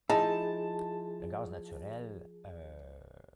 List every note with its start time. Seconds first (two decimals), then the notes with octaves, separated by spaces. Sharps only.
0.10 F3 D#4 E4 G#4 A5